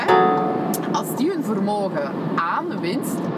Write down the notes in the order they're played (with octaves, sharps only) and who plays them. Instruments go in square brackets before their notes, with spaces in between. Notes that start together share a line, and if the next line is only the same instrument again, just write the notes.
[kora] F#3 G#4 A4